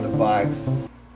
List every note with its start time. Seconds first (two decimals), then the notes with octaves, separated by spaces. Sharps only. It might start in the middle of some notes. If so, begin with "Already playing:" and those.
Already playing: A2 A3 C4 F4
0.14 D3
0.44 D3
0.67 C3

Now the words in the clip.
the Bucks,